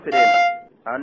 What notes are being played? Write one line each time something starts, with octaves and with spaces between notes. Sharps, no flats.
F5